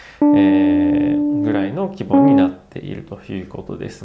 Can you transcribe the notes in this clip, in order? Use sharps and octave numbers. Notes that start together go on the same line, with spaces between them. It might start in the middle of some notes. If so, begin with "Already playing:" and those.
D4
C#4